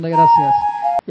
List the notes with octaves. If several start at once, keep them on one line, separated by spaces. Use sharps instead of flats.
A#5
G#5
G#5
F5